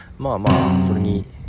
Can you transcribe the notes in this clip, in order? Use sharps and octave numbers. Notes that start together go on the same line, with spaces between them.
F#2 C3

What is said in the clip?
まあまあ、それに、